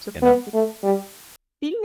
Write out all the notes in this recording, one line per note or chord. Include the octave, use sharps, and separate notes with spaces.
B3
A3
G3